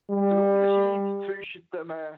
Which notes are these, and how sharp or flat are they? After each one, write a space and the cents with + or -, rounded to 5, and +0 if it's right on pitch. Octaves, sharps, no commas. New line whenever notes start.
G3 +20